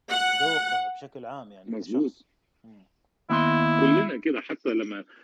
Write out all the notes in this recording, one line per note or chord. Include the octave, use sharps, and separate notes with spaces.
F#5
D#2 B3 E4 C6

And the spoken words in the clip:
ذوقه بشكل عام يعني مظبوط. كلنا كده حتى لما